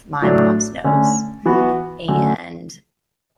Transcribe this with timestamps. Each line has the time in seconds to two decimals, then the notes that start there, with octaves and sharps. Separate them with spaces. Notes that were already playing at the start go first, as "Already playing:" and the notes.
0.22 A2 F#3 A3 D4
0.84 D3 A3 C#4
1.46 E3 B3 F#4
2.08 D3 F#3 A3 C#4 F#4